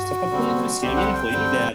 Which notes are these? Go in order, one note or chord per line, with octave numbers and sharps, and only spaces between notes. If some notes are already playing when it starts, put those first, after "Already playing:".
Already playing: F#4
D3 G3 C4
D3 G3 C4 G4
F#5
G5
D3 G3 C4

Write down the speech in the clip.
Startup Weekend Messina viene fuori l'idea